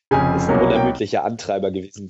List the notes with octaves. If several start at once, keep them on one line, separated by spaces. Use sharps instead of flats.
F1 F2 C#3 G#5
C2 B2 F#3 A#3 C#4
G5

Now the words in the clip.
ist ein unermüdlicher Antreiber gewesen.